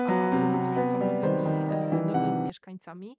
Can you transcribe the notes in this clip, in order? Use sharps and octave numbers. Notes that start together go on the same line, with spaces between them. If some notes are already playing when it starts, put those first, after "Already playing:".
Already playing: B3 B4
F#3
C3
C3
B3
G3
D#3 C5
D#3
G3 D#5
E3
C3 F#5